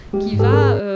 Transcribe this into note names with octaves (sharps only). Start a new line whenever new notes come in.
G#3 G4
G#2
G4 A4
C4 G#4 A#4